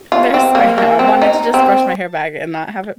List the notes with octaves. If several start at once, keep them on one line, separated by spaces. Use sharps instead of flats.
F4
C4
A#3
A#3
C4
D#4
C4